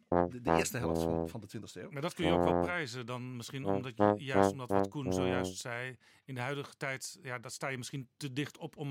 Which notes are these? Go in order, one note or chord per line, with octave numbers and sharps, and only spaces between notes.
F2
E2
E2
F2
G2
G#2
G2
G2
F#2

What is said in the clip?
de, de eerste helft van, van de 20e eeuw. Maar dat kun je ook wel prijzen dan misschien omdat je, juist omdat wat Koen zojuist zei, in de huidige tijd, ja, dat sta je misschien te dicht op om